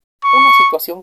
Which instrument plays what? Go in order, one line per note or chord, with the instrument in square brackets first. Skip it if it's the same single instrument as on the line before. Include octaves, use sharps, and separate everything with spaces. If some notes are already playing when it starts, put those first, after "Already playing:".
[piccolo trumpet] C#6